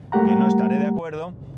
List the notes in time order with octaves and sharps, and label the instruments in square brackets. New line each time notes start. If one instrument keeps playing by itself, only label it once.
[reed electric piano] G3 A3 A#3 G4 F#5 A#5